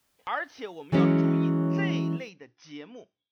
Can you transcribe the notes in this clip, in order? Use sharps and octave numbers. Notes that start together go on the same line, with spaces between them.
E3 F#3 G#3 C#4